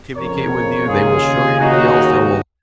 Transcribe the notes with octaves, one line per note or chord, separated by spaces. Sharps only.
F2 C#3 A#4 C#5
D#2 C#3 F4 G#4
D#2 C#3 D#4 F#4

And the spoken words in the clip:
communicate with you. They will show you deals. They will